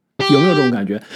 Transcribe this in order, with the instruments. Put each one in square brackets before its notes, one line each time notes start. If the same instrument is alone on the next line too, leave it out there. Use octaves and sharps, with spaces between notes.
[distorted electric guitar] G4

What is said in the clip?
有没有这种感觉？